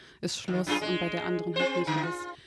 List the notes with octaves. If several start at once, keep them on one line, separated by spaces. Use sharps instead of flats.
D#2
F#2 F4 G#4
G#3
C4 C5
D3
F4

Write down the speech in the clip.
ist Schluss und bei der anderen halt nicht, weil es